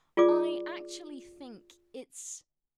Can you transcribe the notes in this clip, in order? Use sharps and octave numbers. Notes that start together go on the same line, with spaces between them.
F4 G#4 D5 D6